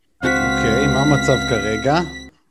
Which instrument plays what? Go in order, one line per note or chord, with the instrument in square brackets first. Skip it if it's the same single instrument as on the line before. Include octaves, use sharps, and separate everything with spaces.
[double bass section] C#2 [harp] C4 F#4 [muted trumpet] F5 [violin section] B6